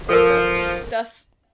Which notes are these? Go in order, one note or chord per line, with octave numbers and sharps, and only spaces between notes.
F3 A4 A#4